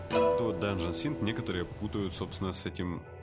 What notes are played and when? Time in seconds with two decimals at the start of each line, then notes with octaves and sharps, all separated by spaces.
0.10 E2 B4 E5